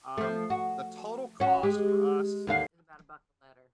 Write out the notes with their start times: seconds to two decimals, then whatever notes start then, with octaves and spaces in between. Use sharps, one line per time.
0.18 F3 A3
0.50 F#4
1.40 C#4 F#4
1.63 G#3 G4
2.47 D#2 D3 F5